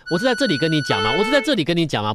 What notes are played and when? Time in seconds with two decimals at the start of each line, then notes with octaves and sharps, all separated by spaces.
0.07 F#6
0.90 A4